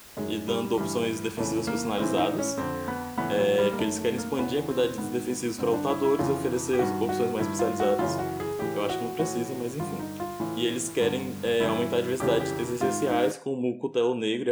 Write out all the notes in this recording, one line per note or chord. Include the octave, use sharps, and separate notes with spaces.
F#2 D#3 G#3
G3
G2 E3 G3
F2 C#3 E3 A3
A#3
A2 E3 C4
D#4
C#4
F2 D3 C4
B3
A2 E3 B3
F#3
G3
A#3
F#2 D#3 A3
A3
A#3
E2 C#3 E3 B3
C4
G#2 D#3 B3
G2 D3 C4
D4
E4
E4
F2 C#3 E3 F4
G4
G2 D#3 F#4
F#4
G2 D#3 E4
F4
F#4
F#2 C#3 E3 F4
F#4
G#4
A2 E3 G4
F#4
A2 E3 F#4
G2 D3 F4
D#4
F4
A2 E3
G2 D3
G2 E3 E4
F2 C#3 E3 G4
G4
G#2 D#3 F4
D#4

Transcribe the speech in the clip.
e dando opções defensivas personalizadas. É, que eles querem expandir a quantidade de defensivos para lutadores e oferecer opções mais especializadas. Eu acho que não precisa, mas enfim. E eles querem é, aumentar a diversidade de itens essenciais, como o cutelo negro e